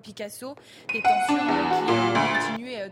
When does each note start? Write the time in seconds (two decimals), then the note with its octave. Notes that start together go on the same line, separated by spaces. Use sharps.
0.89 D#7
1.05 F#5
1.28 D4
1.48 E2
1.70 F#4
1.88 A#2
2.15 D2
2.35 A6